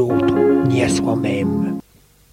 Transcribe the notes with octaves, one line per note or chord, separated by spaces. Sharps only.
G#2 C#4 F4
C#4 F4
G3 F4 G#4
C#4 F4
G#2
G3
C3
F3 G#3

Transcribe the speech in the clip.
autres ni à soi-même.